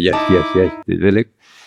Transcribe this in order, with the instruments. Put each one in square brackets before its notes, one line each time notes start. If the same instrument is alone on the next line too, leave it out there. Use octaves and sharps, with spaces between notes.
[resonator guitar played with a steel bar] D#4 [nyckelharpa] E4 [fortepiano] A5 [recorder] D6